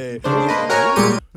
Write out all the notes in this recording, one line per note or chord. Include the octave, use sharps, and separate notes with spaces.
C#3 D4 C5
A#3 B4 D#5
F#4 A#4 C#5 G#5 A#5
A#2 G3 G#3 G4 C#7 D#7